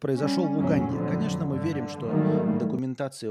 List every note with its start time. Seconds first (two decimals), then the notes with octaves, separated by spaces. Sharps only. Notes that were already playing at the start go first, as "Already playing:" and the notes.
0.17 G3 C#4
0.59 F1 A#1 E2 F#3 C#4
0.92 F2 D3 F#3
1.49 G2 D3
2.06 G#2 D#3 F#3 G3 A3 A#3